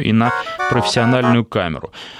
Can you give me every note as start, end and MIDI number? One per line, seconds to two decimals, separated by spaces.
0.25 0.41 70
0.25 0.41 72
0.25 0.41 73
0.25 0.41 78
0.46 0.55 76
0.59 0.73 66
0.59 0.73 74
0.59 0.73 78
0.59 0.73 86
0.74 0.89 54
0.74 0.89 56
0.96 1.15 58
0.96 1.15 78
1.22 1.32 57
1.22 1.32 64
1.22 1.32 66
1.22 1.32 68